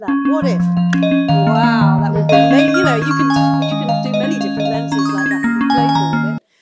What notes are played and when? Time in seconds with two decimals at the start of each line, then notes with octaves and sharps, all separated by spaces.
0.08 C#4
0.25 C#4
0.42 F3
0.60 F3
0.77 F3 F5
0.94 C#4
1.03 D#5
1.11 C#4
1.28 D#3 F5
1.47 A#3
1.55 F5
1.63 A#3
1.81 D#3
1.98 D#3
2.16 D#3
2.29 D#5
2.32 C#4 F5
2.51 C#4
2.59 D#5
2.68 C#4
2.74 F6
2.84 D#3 D#6
3.02 C#4
3.11 C#6
3.19 C#4
3.30 G#5
3.36 D#3 F5
3.54 D#3
3.62 D#5
3.71 G#3
3.88 D#3 F5
4.06 G#3
4.14 D#5
4.23 C#4
4.41 C#4 F5
4.57 D#3 D#5
4.65 F5
4.74 D#3
4.92 C#4 A#5
4.99 C#6
5.05 D#6
5.09 C#4
5.18 G#6
5.26 C#4
5.31 A#6
5.43 A#3 A#6
5.61 C#4
5.70 G#5
5.78 D#3
5.89 G#5
5.95 D#3 A#5
6.13 A#3